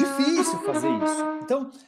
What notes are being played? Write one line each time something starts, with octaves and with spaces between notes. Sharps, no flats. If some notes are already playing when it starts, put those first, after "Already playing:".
Already playing: C#4
F#4
E4
G#4
D#4
E4
D#4
D#4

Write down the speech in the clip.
difícil fazer isso. Então,